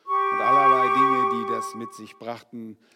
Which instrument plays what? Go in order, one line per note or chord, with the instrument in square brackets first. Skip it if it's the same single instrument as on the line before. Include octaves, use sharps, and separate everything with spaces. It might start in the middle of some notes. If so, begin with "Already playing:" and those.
[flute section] G4 C#6